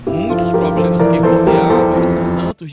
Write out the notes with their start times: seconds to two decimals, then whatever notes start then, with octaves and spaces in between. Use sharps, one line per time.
0.07 G2 E4 G4
0.30 F3 F4 A4
0.53 G2 G4 A#4
0.76 F3 A4 C5
0.99 E3 A#4 D5
1.23 E2 A4 C5
1.47 G3 G4 A#4
1.70 E2 A4 C5
1.94 F2
2.17 F2